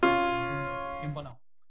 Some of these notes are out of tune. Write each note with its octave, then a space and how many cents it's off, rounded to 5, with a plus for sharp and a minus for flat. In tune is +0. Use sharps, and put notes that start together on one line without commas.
C#4 +0 F4 +0